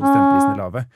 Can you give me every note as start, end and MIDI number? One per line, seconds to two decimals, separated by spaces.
0.02 0.53 61